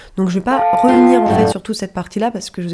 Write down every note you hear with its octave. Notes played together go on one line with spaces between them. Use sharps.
A4 F5 A5
C4 F4
F#2 A2 G3